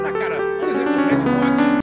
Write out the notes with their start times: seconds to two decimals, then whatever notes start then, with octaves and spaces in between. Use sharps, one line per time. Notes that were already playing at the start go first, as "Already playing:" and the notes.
Already playing: D2 F#3 G4 B4
0.15 A4
0.39 G4
0.63 F#4
0.74 C#4
0.86 D4
0.98 C#4
1.10 C#2 C#3 E3 C#4
1.26 B3
1.42 C#4
1.58 D4